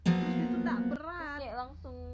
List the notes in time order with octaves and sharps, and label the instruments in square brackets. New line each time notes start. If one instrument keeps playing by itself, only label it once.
[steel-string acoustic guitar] F3 F#3 A#3 B3